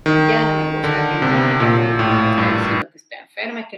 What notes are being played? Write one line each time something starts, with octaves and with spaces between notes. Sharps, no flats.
D#3
D3
C3
A#2
A2
G2